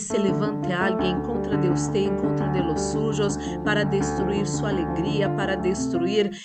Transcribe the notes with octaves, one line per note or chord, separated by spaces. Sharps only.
A3
D3
D3
F4
A3
D2
D2
G3
D3
D2
D2
G3
D3
D2
D2
G3
D3
D2
D2
F3
D3
D2
D2
F3
D3
D2
D2
F3
D3
F4
D2
A3
C3
F4